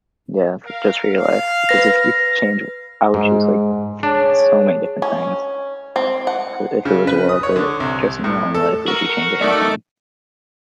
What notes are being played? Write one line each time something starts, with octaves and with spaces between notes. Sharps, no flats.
A#4 F5
F5
B4 A#6
G#2
D4 G#4 C#5
C#4
C4
F#5
C#3
B4
D#6
C#5
D3
C2
A2
A4
F#4 A#4
A3 D#4 D5 D6